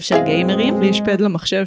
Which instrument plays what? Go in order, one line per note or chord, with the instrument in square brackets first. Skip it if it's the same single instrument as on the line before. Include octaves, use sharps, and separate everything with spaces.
[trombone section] F#2 B2 C4 [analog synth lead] G#3 [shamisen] E4 G#4 F5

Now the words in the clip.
של גיימרים. לי יש pad למחשב